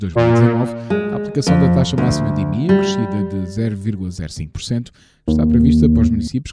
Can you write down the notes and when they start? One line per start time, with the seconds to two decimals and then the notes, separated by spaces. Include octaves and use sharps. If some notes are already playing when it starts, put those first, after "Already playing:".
0.15 A#2
0.90 G#3
1.47 F2
1.98 D2
2.69 G3
5.28 D#2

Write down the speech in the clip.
2019 da aplicação da taxa máxima de IMI, crescida de 0,05%, que está prevista para os municípios